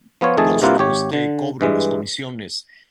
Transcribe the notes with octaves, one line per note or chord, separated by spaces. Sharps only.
F3 B3 F4 C#5
F2 D#3 A3 G#4 A5
G2 C3 A#3 E4 F4 F#5
G#1 G4 C#5
D3
G2 E3 G#3